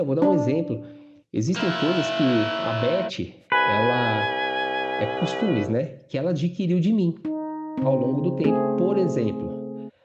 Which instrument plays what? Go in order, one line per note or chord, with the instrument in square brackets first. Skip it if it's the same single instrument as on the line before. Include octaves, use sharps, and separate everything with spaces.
[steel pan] D4
[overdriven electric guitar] A#3 E4
[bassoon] C2 [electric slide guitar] B4 [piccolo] G#5
[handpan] D#4
C#3 C4
A3 C4 G#4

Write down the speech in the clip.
Eu vou dar um exemplo. Existem coisas que a Beth, ela é costumes, né? Que ela adquiriu de mim ao longo do tempo. Por exemplo,